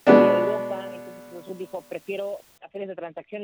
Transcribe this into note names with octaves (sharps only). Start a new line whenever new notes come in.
B2 G#3 B3 D4